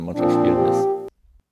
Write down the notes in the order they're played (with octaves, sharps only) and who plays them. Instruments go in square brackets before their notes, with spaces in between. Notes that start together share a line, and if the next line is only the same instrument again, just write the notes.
[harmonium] A#2 F3 C4 [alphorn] D4
[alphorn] G4